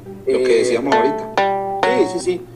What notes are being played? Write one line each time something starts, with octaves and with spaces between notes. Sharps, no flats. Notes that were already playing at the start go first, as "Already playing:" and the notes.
A3
G3
F#3